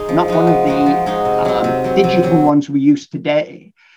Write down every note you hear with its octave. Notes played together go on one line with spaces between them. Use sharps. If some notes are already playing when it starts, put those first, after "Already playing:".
Already playing: G#3 D#4
F3
G#3 D#4 F#4
F3
G#3 D#4 F#4
F3
G#3 D#4 F#4
C3
F#3 C4
C3
F#3 C4
C3
F#3 C4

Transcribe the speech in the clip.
not one of the um, digital ones we use today,